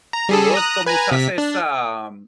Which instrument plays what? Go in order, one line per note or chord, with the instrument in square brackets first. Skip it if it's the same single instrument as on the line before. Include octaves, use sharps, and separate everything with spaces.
[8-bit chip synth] A#5
G3 G#4 A4
A#5 D#6 F#6
B4 G#5 A#5
C3 B6
D4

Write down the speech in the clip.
¿y vos cómo usas esa,